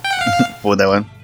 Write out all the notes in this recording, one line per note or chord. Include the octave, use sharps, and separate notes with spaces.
G5
F#5
F5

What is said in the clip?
Puta, weón.